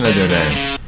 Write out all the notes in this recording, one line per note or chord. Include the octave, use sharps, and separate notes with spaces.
D#3
D3
D3
C#3